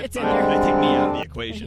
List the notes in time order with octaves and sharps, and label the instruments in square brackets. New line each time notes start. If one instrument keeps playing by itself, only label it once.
[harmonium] D3 G3 G#3 C4 D4